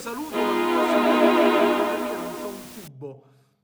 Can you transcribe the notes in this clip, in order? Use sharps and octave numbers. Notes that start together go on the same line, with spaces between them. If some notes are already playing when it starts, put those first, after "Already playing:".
B3 D#4 F4 G#4